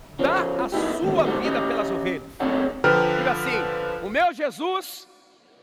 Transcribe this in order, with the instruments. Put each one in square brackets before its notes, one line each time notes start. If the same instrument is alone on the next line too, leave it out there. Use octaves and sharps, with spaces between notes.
[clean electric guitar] F3 C#4
B3 D#4 E4 G4
D#2 G#2 B2 D3
C#2 D#4 G4 C5 F#5
C#4 G4 D#5
C4 D4 D#4 G#4 C#5 F#5
[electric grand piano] D3 F3 B4 G5 A#5 F6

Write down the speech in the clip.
dá a sua vida pelas ovelhas. Diga assim: O meu Jesus